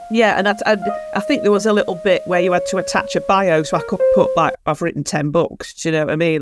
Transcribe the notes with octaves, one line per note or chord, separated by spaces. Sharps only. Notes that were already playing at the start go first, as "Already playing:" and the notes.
Already playing: F5
F5
D#5
C#5
A#4
C5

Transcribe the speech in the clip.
Yeah and I, I, I think there was a little bit where you had to attach a bio so i could put like i've written 10 books do you know what i mean?